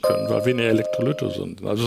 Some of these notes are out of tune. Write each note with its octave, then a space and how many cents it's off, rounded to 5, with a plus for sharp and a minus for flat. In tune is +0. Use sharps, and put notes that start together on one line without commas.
C5 -5 D#5 -20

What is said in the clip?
können, weil weniger Elektrolyte sind. Also